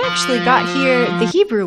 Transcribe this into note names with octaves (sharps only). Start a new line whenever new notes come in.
F3